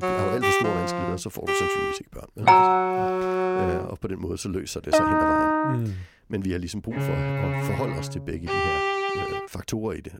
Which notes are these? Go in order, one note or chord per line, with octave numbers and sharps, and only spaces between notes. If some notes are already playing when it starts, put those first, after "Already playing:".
F#3
G4
F3
G4
F#3 F#5 G#5 A#5 E6
D#4 D#5
C#3
G4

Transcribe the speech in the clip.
har du alt for store vanskeligheder, så får du sandsynligvis ikke børn. Nej. Altså. Nej. Øh, og på den måde, så løser det sig hen ad vejen. Mm. Men vi har ligesom brug for at forholde os til begge de her øh, faktorer i det.